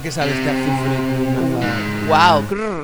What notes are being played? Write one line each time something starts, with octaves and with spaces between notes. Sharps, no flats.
C3
G#2